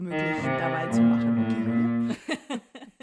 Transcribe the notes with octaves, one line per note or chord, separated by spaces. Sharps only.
D#3
C3
A#2
A2
A#2